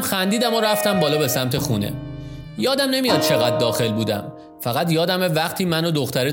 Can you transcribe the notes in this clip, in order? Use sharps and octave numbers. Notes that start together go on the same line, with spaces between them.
D#5 F#5
D#1 C3 D#3 D4
D#4 F4 A#4 B5